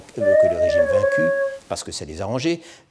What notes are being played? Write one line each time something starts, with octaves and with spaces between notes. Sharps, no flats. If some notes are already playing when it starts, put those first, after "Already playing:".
D5
D#5
E5
D#5
D5
C#5
C5
C#5